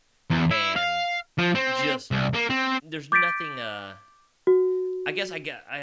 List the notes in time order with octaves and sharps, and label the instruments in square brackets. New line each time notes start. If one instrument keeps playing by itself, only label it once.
[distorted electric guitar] E2
E4
F5
F3
C4
C2
A#3
C4
[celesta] D6 G6 A6 B6 D7
F#4